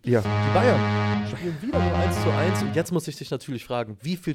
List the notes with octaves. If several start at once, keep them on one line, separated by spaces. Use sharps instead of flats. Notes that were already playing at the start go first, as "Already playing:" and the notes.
G#2
F2
F2
G#2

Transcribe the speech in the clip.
Ja. Die Bayern spielen wieder nur 1 zu 1 und jetzt muss ich dich natürlich fragen, wie viel